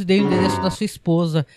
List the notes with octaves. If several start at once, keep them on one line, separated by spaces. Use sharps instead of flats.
C#3
D3
G#2
G2
F#2